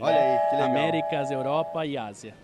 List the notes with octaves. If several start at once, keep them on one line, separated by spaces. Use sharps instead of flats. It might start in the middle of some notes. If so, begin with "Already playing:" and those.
D5 E5 G#5